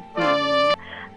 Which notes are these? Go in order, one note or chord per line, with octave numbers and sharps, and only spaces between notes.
A3 C4 F4 D5